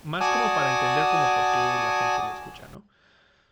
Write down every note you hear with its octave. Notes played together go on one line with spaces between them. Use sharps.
F#4 D5 G#5 A5 D#6